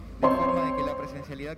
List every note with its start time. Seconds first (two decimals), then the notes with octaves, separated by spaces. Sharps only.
0.22 C4 C5 C#5 C6